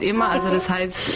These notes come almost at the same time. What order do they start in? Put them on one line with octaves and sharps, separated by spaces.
F4 F#4 F#3